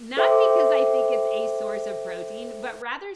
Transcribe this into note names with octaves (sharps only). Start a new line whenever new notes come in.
A4 C5 E5 G5 C6 D6